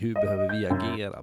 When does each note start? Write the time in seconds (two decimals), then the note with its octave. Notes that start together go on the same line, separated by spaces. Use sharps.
0.16 D#5
0.49 G6
0.70 F#2